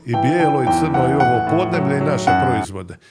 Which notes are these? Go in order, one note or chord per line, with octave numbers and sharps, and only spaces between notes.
E3 G5
E3 G5
E2 G5
E3 F#5
A2 F#5
A2
F#3
F#3
F#2 F#5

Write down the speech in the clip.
i bijelo i crno i ovo podneblje i naše proizvode.